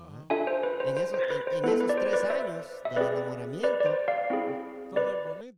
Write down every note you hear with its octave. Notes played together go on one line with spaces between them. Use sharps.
D4 F4 A4 E5 G#5
C5
B4
C5
C5
C5
B4
C5
B3 E4 A4 B4
B4
D5
C5
B4 D5
C5 E5
E5
C4 G#4 B4 D5
B4 D5
D5
C5
D5 F5
C4 E4 G#4
B4 D5